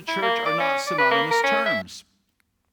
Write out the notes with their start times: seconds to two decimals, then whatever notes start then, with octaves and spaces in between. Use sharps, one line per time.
0.08 E4
0.22 A#3
0.46 D5
0.60 C#4
0.87 D5
0.98 B4
1.11 A#3
1.31 A#4
1.43 C#4
1.66 E5